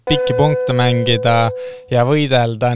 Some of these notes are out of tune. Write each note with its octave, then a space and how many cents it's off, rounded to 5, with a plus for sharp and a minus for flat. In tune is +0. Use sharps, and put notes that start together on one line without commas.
B4 +35 F#5 +0